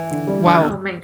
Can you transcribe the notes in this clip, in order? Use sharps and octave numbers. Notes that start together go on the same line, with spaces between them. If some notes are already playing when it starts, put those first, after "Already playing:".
Already playing: E3
D3
G3
D3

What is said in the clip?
Wow.